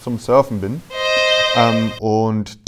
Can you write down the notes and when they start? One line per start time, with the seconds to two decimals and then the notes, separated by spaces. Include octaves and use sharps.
0.93 C5 D#5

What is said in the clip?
zum Surfen bin. Ähm, und